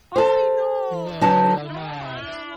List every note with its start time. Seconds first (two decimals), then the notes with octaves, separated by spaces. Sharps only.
0.16 A4 C5
1.21 F#3 D#4 B4 A5